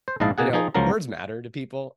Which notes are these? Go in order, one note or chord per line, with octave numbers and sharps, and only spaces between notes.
C5
A#1 G#2 E4 D#5 F5 A5
B2 A#3 G#4 F#5
F3 D#4 G#4
C#2 F3 F#3 A#4 A#5